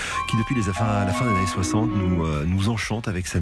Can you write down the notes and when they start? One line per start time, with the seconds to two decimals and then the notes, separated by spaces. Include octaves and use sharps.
0.11 G5 C6 C#6
0.76 B3 D#5 F5 G#5
1.14 C#6
1.55 D#4 F#4
1.88 F#3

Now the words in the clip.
qui depuis les, fin, la fin des années 60 nous, euh, nous enchante avec sa